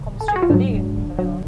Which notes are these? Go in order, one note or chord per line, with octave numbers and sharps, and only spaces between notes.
A4
G#4
F#4
F4
G#2 D3 F#3 D4
F#3